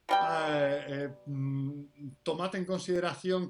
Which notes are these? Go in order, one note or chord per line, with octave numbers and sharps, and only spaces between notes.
B2 G3 G5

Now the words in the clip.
eh, eh, mm, tomad en consideración